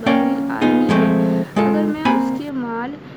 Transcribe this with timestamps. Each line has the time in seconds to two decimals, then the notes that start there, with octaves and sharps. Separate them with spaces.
0.06 A#3 C#4 D5 G5
0.61 B3 D#4 F4 G#4
0.89 F3 G#3 A3 C4
1.56 G#3 F4 A4
2.05 A#3 C4 G#5 B5